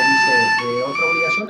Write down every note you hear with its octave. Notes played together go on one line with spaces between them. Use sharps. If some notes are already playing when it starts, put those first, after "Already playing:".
Already playing: A5
C#6
D6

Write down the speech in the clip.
dice, eh, otra obligación,